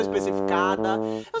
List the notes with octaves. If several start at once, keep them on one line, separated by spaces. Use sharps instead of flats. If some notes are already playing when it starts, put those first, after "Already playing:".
Already playing: G2
A2